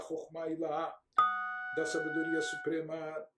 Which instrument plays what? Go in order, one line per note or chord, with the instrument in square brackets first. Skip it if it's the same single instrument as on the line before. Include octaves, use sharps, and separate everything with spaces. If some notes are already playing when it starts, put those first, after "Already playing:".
[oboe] F#5 [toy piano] D#6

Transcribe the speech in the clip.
Chokhmah da sabedoria suprema